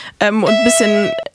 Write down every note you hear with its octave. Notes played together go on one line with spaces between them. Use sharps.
E5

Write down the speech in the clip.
ähm, und ein bisschen